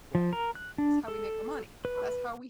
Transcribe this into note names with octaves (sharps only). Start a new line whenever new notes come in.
F3
A#4
F#6
D4
A4
B4